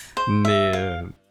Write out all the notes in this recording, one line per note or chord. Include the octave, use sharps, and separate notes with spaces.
C5
E5
F5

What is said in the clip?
Mais euh,